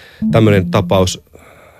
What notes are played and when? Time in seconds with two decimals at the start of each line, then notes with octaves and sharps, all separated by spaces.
0.22 A3
0.30 D#3
0.39 A#3
0.47 D3
0.56 F3